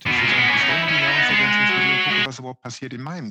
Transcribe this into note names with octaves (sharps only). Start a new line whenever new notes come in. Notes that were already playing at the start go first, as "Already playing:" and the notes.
B2
A#2
G#3
B3
C#4
E4
D#4
E4
C#4
E4
D#4
B3
G#3
F#3
G#3